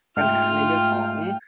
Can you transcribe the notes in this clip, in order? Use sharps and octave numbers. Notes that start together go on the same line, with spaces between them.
G#2 A3 F4 E5 G5 F6